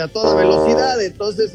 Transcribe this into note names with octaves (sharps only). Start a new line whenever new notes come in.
D#2